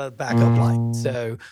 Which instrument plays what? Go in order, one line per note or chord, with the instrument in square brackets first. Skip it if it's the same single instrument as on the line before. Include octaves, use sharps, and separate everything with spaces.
[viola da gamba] A#2